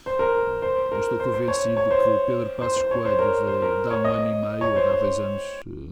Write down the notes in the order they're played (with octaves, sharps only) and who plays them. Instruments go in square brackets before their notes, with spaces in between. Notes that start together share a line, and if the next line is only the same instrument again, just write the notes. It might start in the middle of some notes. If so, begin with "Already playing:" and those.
[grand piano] C5
A#4
C5
A#4
C5
C5
C#5
C#5
C5
C5
C5
C#5
C5
A#4
C5
A#4
C#5
D#5
C#5
C5
C5